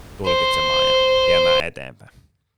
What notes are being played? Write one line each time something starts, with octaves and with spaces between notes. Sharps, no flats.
C5